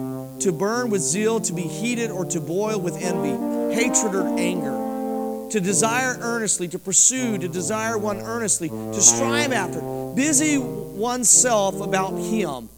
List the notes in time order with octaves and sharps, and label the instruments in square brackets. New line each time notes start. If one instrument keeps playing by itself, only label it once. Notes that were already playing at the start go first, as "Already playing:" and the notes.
Already playing: [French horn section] C3
C3
C3
F3 A3
D#3 G3
D3 F3
D#3 G3
G3 A#3
A#3 D4
C4 D#4
A#3 D4
A3 C4
A#2 D3
D3 F3
C3
A2
A2
A#2
C3
C3 D#3
D3 F3
D#3 G3
F3 A3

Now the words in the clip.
to burn with zeal, to be heated, or to boil with envy, hatred, or anger to desire earnestly, to pursue, to desire one earnestly, to strive after, busy oneself about him.